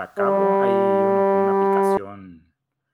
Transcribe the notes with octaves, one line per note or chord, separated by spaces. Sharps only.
G3